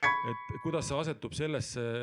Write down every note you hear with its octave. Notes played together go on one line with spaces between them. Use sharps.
B5 C#6 G#6 B6 C#7